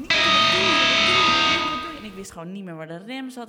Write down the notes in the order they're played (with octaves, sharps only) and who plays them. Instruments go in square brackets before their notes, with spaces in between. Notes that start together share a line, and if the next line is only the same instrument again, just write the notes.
[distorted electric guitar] E4 D#5